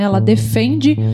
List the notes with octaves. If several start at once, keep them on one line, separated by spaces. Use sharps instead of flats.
A2
A2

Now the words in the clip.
Ela defende